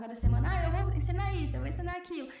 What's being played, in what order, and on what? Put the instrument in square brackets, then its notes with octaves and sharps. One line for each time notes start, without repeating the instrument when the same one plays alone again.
[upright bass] B1 A2